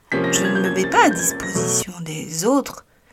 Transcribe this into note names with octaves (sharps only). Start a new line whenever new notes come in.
C3 F3 A#3 C#4 B6
A#6
A6
G#6
G6
G#6
A6
A#6
A6
G6
G#6
A6
A#6
B2 F#3 A3